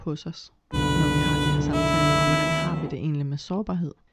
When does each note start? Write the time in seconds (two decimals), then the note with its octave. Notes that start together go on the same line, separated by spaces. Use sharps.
0.73 C2 F#2 B2 D3 B4
1.73 E4
2.27 D2 D#3 C4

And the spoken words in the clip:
hos os, når vi har de her samtaler, og hvordan har vi det egentlig med sårbarhed